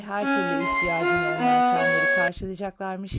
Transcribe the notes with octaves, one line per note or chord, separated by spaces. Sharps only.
C#4
C6
F4
B3
C#5